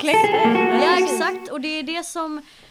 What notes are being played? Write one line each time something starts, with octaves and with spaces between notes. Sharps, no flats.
A4
G#4
A4
A#3
F#4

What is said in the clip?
kläckta än. Nej, ja precis. exakt och det är det som